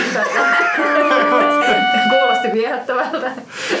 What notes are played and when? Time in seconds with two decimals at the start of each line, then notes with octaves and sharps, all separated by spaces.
0.36 F5
0.79 D4
1.62 F#5